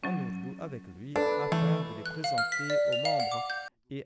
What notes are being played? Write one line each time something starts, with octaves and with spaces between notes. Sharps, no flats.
F#3 C#4
D4 A4 B4
E3 A3
F#6
F5
F6
B6
D5
F7
F5
F#5
D6
G6